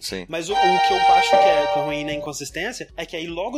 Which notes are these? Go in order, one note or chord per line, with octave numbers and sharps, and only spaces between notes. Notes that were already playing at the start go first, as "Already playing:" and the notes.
A#4 G5
D5